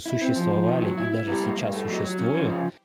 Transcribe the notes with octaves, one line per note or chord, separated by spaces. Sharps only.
E4
C4
F3
F3
D#3
F#3
E4
E4
G3
A#3
G2
A3
F#3
F#3
C#4
F3
C#3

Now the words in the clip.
существовали и даже сейчас существуют,